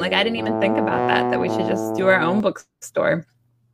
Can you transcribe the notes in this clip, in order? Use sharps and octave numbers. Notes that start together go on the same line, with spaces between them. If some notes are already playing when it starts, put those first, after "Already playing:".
Already playing: F#2
A2
B2
A2
B2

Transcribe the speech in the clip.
Like I didn't even think about that, that we should just do our own bookstore.